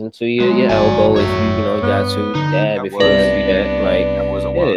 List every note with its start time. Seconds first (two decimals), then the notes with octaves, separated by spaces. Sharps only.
0.40 F#3 G#3 B3
0.69 G#1 G2 D5 G#5
1.16 G#1 F#2 A3 C#5 E5
1.83 G2 B3
2.35 D3 D#4
3.00 C2 C3 B3 D4 B4 D5 A#6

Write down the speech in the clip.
into your, your elbow if you you know got to dab That if you want to do that like That was a wild